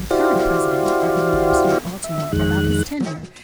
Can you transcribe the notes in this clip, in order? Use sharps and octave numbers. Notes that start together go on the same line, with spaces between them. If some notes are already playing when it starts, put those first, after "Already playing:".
E4 F#4 G4 C5 D5 F5
E5
F2 D#3 G#3 F#6